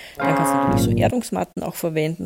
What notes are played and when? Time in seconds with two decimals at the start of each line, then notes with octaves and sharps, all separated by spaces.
0.20 C#3 C#4 C5 F5
0.67 G#1 A#2 F#3